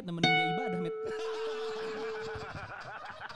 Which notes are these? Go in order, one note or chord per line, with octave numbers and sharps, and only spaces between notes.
A4 F#5